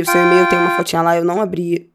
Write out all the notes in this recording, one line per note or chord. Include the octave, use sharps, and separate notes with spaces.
F4 G5